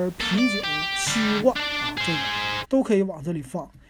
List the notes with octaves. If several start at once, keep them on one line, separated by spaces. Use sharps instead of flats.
A#3 A4
D5
G4
D3 G3
D4 D5
G#4 C5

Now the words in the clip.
啤酒、西瓜啊，这个都可以往这里放。